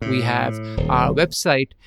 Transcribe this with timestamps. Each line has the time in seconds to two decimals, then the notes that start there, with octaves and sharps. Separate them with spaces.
0.02 A2
0.77 D#1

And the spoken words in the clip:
We have our website